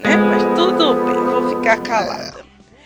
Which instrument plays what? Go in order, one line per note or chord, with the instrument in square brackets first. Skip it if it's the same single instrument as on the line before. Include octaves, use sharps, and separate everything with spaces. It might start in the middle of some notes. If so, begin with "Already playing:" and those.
[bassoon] F2 [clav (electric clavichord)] G#3 [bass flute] B3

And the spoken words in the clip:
né? Mas tudo bem, vou ficar calada.